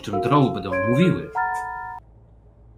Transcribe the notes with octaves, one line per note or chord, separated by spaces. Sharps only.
F#4 A4 A#4 F5 E6
C#5 C6 G#6 D7
A4 F6
F#5 A#5 B5 F6 A6